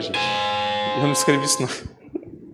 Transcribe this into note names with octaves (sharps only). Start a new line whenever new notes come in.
C5 G#5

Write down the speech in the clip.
gente. Eu não escrevi isso, não.